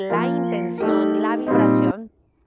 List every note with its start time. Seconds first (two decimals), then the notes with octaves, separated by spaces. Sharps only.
0.10 F3 A#3 F4 A#4
0.78 A3 D#4 G4 A#4
1.47 A#2 G3 C4 D#4